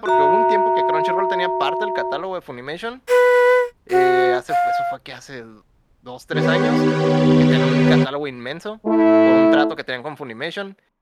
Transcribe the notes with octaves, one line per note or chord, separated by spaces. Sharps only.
F#4 E5 A#5
B4
F#4
F5
D#3 B3 G4 B4 C#5
A3 E4